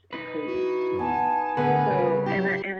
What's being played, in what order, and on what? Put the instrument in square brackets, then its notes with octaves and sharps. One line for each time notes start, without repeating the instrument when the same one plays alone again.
[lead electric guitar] D#4 B4
[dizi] E4 [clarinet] F#4
[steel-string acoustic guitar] B3 [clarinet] G#5 [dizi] A5
[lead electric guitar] D3 A3 [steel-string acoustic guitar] B3 G#4 B4 [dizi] A#4
[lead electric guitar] C#3 G3
[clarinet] F#3 [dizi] E4 [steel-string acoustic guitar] G4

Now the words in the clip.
included. Right. So, and and